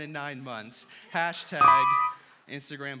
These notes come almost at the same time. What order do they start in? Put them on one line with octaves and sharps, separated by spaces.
D#6 D6 B5